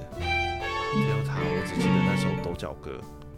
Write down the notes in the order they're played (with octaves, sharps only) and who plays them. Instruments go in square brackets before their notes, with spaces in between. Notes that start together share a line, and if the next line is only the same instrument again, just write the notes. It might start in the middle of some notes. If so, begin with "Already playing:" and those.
[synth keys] E2 F4 [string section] E5 G5
[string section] A4 C#5
[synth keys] C#3 G#3
[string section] D3 F#3 A4
[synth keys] C#3 F#3 B3 [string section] C#4 A4 A#4